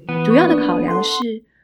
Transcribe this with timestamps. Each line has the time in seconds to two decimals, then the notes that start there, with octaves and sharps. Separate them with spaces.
0.09 E3 B3
0.30 C#6
0.43 A#3 D4
0.88 A4 F#5 C6